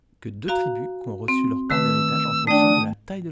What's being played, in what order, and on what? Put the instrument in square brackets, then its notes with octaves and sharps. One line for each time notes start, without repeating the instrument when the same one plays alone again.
[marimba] F#4 F5 A#5
C4
[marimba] D#3 A3 B4 [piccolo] E6
[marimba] A3 G5 [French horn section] D4 [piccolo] D#6